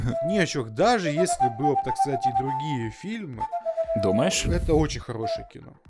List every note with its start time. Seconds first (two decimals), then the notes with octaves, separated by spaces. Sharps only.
0.11 E5
1.05 D5
1.16 E5
1.27 F5
1.39 G5
1.63 G5
1.74 G5
1.87 A5
1.98 G5
2.11 F5
2.22 G5
2.34 G5
2.45 A5
3.39 A5
3.51 F5
3.64 E5
3.76 E5
3.87 E5
5.22 F5
5.28 E5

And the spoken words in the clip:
не, чувак, даже если было бы, так сказать, и другие фильмы, Думаешь? это очень хорошее кино.